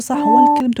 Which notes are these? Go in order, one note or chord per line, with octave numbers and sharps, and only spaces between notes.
D4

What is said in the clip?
صح هو كلمته